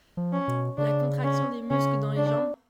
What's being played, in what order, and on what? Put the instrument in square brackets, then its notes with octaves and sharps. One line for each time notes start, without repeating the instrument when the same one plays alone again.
[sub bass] F3
[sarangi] C#4
[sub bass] B2
[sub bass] C#3 [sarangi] D4
[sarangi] C#4
[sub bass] C#3 [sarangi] C#4
[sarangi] D4